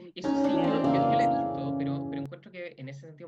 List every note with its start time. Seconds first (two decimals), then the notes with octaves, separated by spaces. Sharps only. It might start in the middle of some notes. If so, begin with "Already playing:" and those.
0.24 C#4 D#4
0.44 D4
0.54 E3
0.64 C4
0.84 C#3 A#3